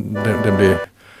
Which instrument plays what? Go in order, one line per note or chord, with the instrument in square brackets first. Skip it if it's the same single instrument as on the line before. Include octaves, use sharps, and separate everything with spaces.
[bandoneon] E2 B2 G3 B4 D5